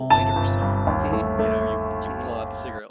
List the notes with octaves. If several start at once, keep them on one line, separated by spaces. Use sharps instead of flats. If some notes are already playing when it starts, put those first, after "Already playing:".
Already playing: C3
G1 A5
G1
G2
D#2
A3
A3